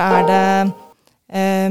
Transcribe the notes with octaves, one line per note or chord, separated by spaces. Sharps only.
G#3 C4 A#4